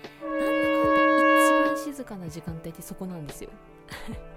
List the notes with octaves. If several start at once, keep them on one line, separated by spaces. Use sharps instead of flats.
D#4 C#5